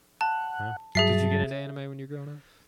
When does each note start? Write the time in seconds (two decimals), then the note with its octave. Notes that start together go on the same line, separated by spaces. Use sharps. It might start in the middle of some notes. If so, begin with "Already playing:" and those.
0.21 F#5 A5
0.95 G2 F#3 G#4 E5 A5 C7